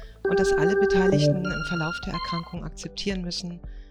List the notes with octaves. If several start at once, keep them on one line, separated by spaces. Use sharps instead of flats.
G4
D3
F6
C6